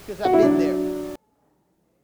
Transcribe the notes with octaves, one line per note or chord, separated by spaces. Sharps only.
F#4
E4
F#3 D4